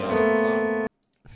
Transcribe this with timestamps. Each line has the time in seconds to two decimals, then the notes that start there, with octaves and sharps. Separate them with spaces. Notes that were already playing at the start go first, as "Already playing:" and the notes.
Already playing: A#3 C4
0.09 A3 B3